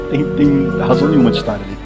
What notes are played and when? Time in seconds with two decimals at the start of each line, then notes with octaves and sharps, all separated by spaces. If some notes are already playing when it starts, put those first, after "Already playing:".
Already playing: F#4 A#4
0.10 D#3 F#3 A#3
0.72 F#4 A#4
1.04 G#4 B4